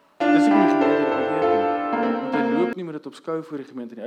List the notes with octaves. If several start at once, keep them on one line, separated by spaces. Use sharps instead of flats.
D4 F4
E4 G4
A4 C5
A4 C5
F4 A4
A#3
C4
A#3